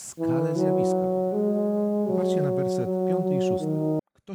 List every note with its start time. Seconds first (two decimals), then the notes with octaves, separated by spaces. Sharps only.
0.19 E3
0.57 F#3
1.32 G#3
2.08 F#3
2.85 F#3
3.22 F#3
3.60 D#3